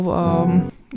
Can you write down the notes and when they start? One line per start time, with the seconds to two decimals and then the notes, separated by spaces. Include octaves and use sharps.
0.20 F#2 C#3 F#3 B3